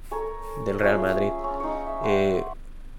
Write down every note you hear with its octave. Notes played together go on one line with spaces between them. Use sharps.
A4 A#4 C#5 G#5
F3 C#4 G#4 E5
C#4
D#4 C#5
E5
C5 D5 F#5 G5